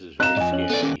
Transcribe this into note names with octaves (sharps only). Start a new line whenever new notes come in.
C4 D#5 F5 A#5 F#6 E7
F2 G#2 D#5 G#5
C#4 C#5 F#7
B3 A4 D5
D#2 C#4 G5 D6 A#6